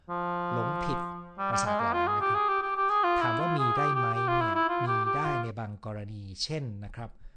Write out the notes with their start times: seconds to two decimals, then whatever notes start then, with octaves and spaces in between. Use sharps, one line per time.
0.09 F3
1.38 G3
1.52 G3
1.66 G#3
1.79 A#3
1.93 F4
2.07 G#4
2.21 G4
2.35 G#4
2.49 G4
2.62 G4
2.76 G4
2.90 G#4
3.04 F4
3.22 E4
3.40 F4
3.59 G#4
3.77 G4
3.95 G4
4.14 G4
4.28 F4
4.41 E4
4.55 E4
4.69 F4
4.88 G4
5.05 G4
5.24 F4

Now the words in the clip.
หลงผิดประสาทหลอนนะครับถามว่ามีได้ไหมเนี่ยมีได้ในบางกรณี เช่นนะครับ